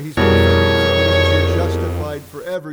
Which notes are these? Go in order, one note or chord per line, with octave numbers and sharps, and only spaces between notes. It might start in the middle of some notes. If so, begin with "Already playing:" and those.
F2 B2 G3 E4 G#4 A#4 C#5